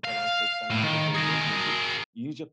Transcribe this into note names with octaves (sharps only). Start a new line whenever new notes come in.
F5
A2
D#3
G#4 A#4